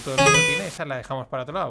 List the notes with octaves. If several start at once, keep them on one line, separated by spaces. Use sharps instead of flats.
C#4
G#4
B4